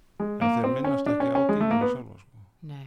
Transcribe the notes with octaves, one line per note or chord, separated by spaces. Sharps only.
G#3
A#3
C4
C#4
D4
C#4
C#4
G#3
A3
A#3
B3